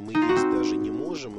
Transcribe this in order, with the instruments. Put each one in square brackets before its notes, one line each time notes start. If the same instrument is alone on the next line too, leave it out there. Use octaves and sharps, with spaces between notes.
[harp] D#4
F4
F#4
C4